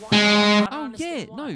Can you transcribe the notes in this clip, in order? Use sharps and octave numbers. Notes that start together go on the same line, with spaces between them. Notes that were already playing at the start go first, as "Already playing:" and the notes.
G#3